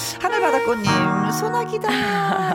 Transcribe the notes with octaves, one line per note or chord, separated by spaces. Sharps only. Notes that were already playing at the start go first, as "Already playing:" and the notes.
Already playing: A#2 A#3 C#4 E4
A#4
D#3 A#3 D#4 F#4